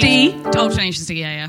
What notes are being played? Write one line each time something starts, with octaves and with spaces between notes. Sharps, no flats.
D3
A3 D4 G4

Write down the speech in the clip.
D. Oh, Tenacious D, yeah, yeah.